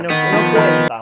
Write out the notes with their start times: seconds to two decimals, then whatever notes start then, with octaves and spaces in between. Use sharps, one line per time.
0.10 D#3 B3
0.32 F3
0.55 D#3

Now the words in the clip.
no, cuenta.